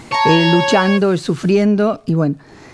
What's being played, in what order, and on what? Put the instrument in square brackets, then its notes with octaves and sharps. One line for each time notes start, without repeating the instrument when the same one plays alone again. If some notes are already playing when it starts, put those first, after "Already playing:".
[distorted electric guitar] C#5 [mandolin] A5 A#5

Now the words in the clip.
eh, luchando sufriendo y bueno